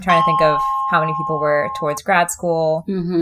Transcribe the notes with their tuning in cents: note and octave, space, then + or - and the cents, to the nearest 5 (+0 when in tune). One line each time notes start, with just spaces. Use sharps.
G#5 +0 C6 +35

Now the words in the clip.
trying to think of how many people were towards grad school mm-hmm.